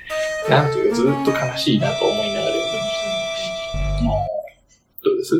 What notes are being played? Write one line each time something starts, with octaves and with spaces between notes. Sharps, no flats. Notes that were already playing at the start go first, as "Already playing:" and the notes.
D#5
A4
A#3
C#4
D#5
E5 D6
G1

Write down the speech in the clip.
なんというかずっと悲しいなと思いながら読んでましたね。どうです？